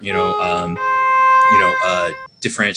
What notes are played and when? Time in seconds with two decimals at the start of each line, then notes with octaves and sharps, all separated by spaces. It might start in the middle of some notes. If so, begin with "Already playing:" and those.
0.11 G#4
0.78 C5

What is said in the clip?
you know um, you know uh, different